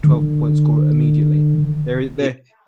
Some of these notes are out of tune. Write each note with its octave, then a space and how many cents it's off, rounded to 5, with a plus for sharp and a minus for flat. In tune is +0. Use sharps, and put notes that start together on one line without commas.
D3 +35